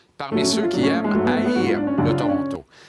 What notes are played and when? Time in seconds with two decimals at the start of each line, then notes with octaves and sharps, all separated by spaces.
0.31 A2 A3
0.35 F#3
0.42 C#4
0.52 A3
0.63 F4
0.73 F#3 D4
0.77 A2
0.83 C#4
0.94 A3
1.04 G#3
1.14 G#2 F#3 A3
1.25 B3
1.35 A3
1.45 B3
1.55 G#2 F#3 F#4
1.67 F4
1.77 D4
1.87 C#4
1.98 F#2 C#3 F#3 D4
2.08 F4
2.18 D4
2.28 C#4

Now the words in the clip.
parmi ceux qui aiment haïr le Toronto.